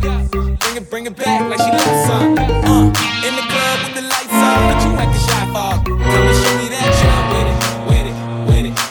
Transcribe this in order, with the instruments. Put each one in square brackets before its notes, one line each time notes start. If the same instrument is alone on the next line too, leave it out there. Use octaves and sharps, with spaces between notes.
[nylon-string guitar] A3
A#3
F5
D#4
D3
B2
D#4
G5
A#4
G#2
[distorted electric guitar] A#3
F#3 C4
[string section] A3 C#4 F4 A#4
B1 A#4
B2 G3 A#4 B4 F#6 B6
[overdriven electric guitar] A#2 C#5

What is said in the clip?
Bring it, bring it back like she loves some. Uh, in the club with the lights off, but you acting shy for. Come and show me that you're with it, with it, with it,